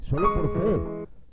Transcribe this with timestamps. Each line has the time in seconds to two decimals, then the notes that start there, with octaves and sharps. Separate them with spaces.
0.17 D#6
0.23 G#3 C#6
0.55 E3
0.85 G#3